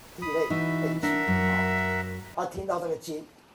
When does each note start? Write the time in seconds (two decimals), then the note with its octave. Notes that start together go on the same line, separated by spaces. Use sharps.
0.22 B5 D#6
0.50 E3 D#4 F#4 E5
1.03 D4 A#4 E5 F#5
1.28 F#2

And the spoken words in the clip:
涕泪悲泣啊！他听到这个经，